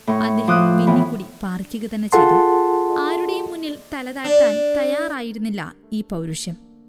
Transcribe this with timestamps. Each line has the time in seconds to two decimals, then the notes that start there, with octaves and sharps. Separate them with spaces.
0.07 A2 C#6
0.47 F3 D6 D#6 F#6
0.87 A2 E3 B3
2.12 F4 G#4 A4 F#5 A5 C6
4.24 D4